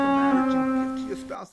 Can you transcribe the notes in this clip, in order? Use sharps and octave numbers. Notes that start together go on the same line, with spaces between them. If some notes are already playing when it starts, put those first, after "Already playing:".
Already playing: C#4
C4